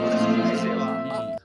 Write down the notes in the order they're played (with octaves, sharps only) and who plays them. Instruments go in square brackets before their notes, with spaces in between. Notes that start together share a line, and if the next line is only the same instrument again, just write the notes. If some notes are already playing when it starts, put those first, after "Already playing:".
Already playing: [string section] A#2 F3 A3 C4 F4 [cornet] D#5
[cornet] E5